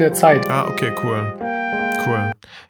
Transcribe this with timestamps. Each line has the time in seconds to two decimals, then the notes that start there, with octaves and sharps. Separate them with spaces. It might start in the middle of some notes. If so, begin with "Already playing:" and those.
Already playing: F3
0.12 G3
0.25 D5
0.32 G#3
0.37 G3
0.63 D#5
1.41 A#3 G5
1.72 G#3
1.79 A#3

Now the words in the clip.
der Zeit? Ah, okay, cool. Cool.